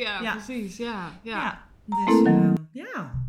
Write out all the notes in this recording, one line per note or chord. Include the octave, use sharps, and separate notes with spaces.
A#5
A3 A#3 C4 E4 A4 A#4
D#3 F#3